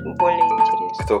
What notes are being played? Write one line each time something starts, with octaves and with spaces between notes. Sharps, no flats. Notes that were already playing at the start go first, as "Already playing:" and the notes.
Already playing: C5
E4 A5
A5
A4
A5